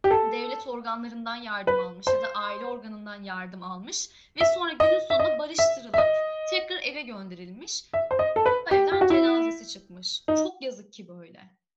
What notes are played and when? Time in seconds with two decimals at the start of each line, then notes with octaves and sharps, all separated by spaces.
0.04 G4
0.11 A4
1.67 B4
2.07 C5
4.41 E5
4.80 D#5
5.10 E5
5.19 D#5
5.58 E5
5.94 E5
5.98 D#5
7.94 E5
8.11 C5
8.19 D#5
8.36 A4
8.46 B4
8.71 G4
8.92 G4
9.01 F#4
9.10 E4
10.28 D#4